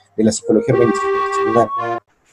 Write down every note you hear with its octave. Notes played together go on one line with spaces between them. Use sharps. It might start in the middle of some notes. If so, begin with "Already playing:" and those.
A#4
G4 C#6
A#2 F4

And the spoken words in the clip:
de la psicología organizacional.